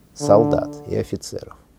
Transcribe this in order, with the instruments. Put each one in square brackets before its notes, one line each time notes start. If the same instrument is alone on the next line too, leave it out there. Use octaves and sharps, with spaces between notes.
[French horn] D3